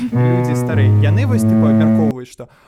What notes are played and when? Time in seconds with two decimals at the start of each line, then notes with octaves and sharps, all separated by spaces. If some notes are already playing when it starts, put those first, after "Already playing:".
0.13 B2
0.71 G#2
1.28 A2